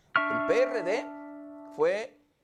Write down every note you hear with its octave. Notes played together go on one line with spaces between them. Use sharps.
D4 E5 C#6 F6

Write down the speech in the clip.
El PRD fue